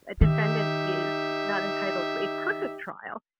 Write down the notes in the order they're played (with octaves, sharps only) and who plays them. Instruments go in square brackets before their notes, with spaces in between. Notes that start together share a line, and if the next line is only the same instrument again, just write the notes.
[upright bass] D#3 [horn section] D#4 G4 E5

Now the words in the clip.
A defendant is not entitled to a perfect trial,